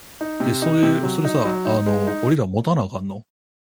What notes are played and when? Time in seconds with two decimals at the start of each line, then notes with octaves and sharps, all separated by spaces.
0.21 D#4
0.40 C3
0.62 D#4
0.83 C3
1.03 F#3
1.25 D#4
1.45 F#3
1.65 D#4
1.86 G#3
2.07 D#4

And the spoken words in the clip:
で、それ、それさ、あの、俺ら持たなあかんの？